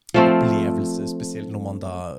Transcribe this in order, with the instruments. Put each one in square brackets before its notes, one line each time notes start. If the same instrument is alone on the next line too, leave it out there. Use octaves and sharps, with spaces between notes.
[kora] F3 A3 C4